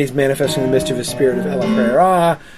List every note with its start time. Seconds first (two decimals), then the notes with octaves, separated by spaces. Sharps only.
0.43 D#3 E3 F#3 D4
1.08 B2 D5
1.28 F#3 G4
1.61 G3 A3 B3 C5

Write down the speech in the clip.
he's manifesting the mischievous spirit of El-ahrairah.